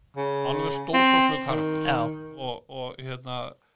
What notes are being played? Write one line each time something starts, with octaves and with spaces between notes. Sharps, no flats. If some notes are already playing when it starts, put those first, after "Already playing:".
C#3
C4
D#3